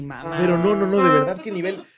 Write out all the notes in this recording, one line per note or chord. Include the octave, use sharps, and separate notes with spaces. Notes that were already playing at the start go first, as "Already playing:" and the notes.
E3
C4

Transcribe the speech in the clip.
mamá. Pero no, no, no, de verdad, qué nivel.